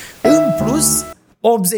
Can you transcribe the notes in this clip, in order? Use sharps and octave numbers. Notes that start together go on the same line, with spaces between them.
D#3 E5
D2